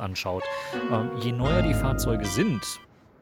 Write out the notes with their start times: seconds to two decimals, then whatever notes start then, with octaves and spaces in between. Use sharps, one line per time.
0.40 C#5 A5 C6
0.73 A#3 B3 F#4
1.42 G#1 D2 A2 D#5 F5
2.24 B5 D6 G6